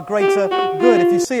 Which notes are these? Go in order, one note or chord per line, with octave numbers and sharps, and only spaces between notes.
G4
F#4
F4